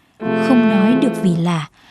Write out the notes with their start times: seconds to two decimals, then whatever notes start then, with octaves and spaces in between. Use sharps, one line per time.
0.22 C3 F3 G#3 A3 C4 F4
0.91 E3 G#3 C4 F4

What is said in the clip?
không nói được vì là